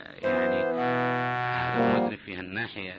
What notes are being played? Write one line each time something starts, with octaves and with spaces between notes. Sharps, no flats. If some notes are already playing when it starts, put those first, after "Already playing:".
E3 B3 C5
B2 F#5
F3 G3 A#3